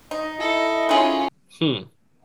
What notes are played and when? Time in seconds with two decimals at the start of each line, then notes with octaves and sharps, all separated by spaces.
0.11 D#4 D#5
0.40 E4 A4
0.89 C#4 D#4 F4 G#4